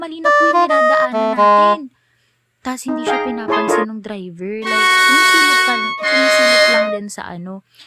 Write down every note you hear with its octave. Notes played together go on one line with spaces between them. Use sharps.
D5
F4
D#5
A3
G#3
D#4
G#4 F5 G5 A#5
E4 G#4 C#5 A5 C6 D#6
D4 F4 A4 A#4 C#5 D#5
F#4 C#6
C#4 F#4 D#5 C6